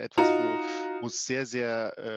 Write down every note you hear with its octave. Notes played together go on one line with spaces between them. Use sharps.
D#4 F4 F#4 A#5